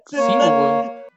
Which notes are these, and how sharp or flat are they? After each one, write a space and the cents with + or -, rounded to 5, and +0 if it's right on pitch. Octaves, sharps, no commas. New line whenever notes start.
A#3 +0 C#5 +0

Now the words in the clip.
se Sí, están- weón.